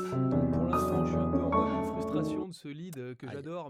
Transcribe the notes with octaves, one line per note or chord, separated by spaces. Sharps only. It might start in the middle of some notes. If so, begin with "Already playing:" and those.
Already playing: F#3 E6
C3
E2
E2
F#3 D#6
E2
E2
C#4
A3 C#6
A3
A3
D#3